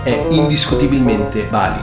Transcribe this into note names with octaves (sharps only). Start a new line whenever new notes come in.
D3
E3
D3
B2
C#3
C#3